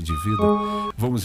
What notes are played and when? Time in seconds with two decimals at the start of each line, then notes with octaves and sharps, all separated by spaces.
0.09 D#6
0.28 D#6
0.39 G#3 C#6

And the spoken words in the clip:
de vida? Vamos